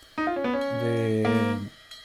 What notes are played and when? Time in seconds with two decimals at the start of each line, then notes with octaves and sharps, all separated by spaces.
0.18 D#4
0.27 F4
0.36 C#4
0.44 B3
0.53 C#4
1.25 A#3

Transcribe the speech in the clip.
de,